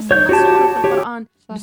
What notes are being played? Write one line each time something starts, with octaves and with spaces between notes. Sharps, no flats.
C#5 G6
F#4 G4 A5
G4 C#5